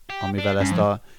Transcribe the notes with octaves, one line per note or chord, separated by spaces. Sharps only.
G4
D4
G2 C#4
F3